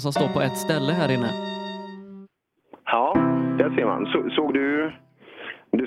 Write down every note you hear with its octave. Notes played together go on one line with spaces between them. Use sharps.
F#3 G3 D5 D#5 F5 A#5
C3 E3 C4 E4